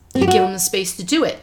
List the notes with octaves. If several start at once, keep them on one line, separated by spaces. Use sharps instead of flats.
C4
G4
F#4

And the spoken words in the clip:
You give them the space to do it.